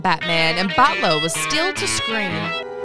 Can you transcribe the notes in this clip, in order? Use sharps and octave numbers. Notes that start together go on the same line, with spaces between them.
D#4
A#3
D#4
G3
E5
D#3
D4
A2
C#5
C#4
G#2
E5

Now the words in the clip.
Batman, and Butler was still to scream,